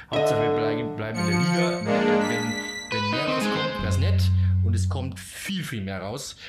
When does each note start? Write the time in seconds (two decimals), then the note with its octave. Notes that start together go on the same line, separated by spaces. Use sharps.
0.13 D3 D#5 E5
1.14 F3 C#7
1.85 G#3 A#3 D4
2.20 B6
2.92 B4
3.13 D#4
3.28 C4
3.41 G#3
3.55 C5
3.79 F#2